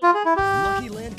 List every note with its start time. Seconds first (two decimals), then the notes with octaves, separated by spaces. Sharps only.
0.03 F4
0.14 G#4
0.25 E4
0.36 G4